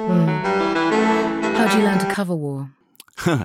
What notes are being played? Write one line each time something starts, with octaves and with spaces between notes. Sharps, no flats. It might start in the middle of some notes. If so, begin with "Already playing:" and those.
Already playing: A3
F#3
F#3
G2 G3
E3
E3
F#2 A3
E3
E3
G2 A3
A3
F#3
G3
F#3 A3
G3